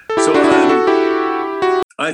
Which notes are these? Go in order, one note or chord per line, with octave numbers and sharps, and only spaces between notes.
A4
E4 G4
D4 F#4
E4
D4 F#4
F#4 A4
E4 G4
F#4